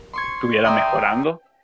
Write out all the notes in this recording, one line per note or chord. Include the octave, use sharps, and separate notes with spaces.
C6 C#6 G#6
D5 E5 G5 A#5 C6 D#6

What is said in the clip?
estuviera mejorando,